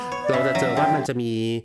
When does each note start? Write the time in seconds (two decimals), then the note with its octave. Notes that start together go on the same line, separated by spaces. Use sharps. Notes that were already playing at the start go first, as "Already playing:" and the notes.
Already playing: B3
0.12 C#5
0.24 D5
0.33 C#3 E5
0.55 F#3
0.76 D3 G5